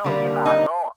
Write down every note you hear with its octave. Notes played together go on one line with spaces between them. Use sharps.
D3 G3 A#3
D#4